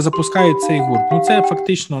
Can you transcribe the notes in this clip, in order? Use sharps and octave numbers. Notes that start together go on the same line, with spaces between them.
G4 C6
G4 B5
D#4 F5
F#5
D#4
F#5
G4 F5
F#5
G4
G5